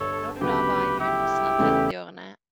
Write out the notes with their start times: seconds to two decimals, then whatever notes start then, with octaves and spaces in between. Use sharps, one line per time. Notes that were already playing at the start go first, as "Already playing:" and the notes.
Already playing: G1 G2 D3 A4 C#5
0.41 D2 C#3 F#3 B3 G4 B4
0.99 E4 G4
1.58 E2 C#3 E3 A3 C#4